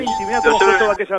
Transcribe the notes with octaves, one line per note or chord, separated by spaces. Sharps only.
G5 A5
G5 A5
A#5
G5 A5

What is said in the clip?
El- intimidad, ¿cómo nosotros- fue toda aquella